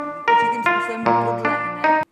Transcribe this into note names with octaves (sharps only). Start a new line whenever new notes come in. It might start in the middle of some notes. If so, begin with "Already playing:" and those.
Already playing: D4
A#4
F4
A#2
D4
D#4